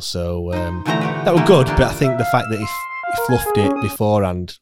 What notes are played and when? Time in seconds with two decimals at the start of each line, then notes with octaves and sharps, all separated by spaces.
0.52 D#4 C5
0.85 A#2 D3 E3 A3 C5 A#5
1.01 F#4 G4 B4
1.36 D3 E3 G3 A3 A#3
1.67 A#2 G3 A#3 D4
2.03 E5
2.18 F5
2.42 E6
2.62 C6
2.89 C6
3.03 F5
3.18 A#4
3.29 G#5
3.46 G#4
3.64 C#4
3.76 D#6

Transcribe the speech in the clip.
So um, that were good, but I think the fact that he, f- he fluffed it beforehand